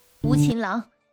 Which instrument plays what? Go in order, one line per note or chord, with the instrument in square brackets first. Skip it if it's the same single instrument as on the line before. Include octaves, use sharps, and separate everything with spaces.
[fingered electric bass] D3